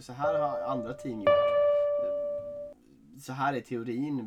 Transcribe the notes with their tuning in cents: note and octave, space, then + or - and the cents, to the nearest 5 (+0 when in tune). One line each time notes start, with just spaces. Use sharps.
D5 +15
D5 -15